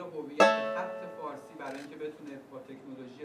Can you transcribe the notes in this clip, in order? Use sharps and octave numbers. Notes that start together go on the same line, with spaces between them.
A3 C#5 E5